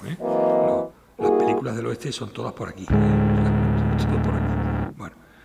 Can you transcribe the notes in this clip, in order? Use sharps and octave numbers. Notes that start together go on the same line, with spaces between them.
E3 F#3 A#3 C4 D#5
G3 A#3 E4 F#4 G#4
D2 A2 G#3